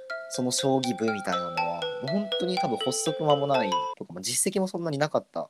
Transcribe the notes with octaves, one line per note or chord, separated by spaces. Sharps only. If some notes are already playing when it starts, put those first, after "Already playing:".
Already playing: C5
E5 F6
C5
C5
G5
G5 F6
C5 E6
G5 A5
B4
E5
B4
G5
A4
C5
A4
C5 A5
B5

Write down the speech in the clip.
その将棋部みたいなのは本当に多分発足間もないとか、まあ、実績もそんなになかった